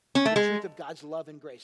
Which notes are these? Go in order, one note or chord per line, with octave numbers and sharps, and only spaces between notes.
C#4
A3
G#3